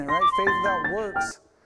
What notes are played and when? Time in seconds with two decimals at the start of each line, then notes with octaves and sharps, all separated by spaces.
0.09 C6 A#6
0.20 D6
0.32 C6
0.47 C6 A6
0.66 G6
0.84 A6
1.14 G5 F6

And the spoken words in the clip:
it, right? Faith without works